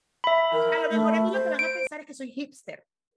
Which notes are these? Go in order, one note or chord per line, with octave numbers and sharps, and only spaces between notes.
E5 B5
A#4
A3
C5
D7